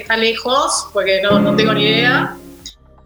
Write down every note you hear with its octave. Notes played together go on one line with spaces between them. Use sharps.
C#3 F3 G#3 C#4 D4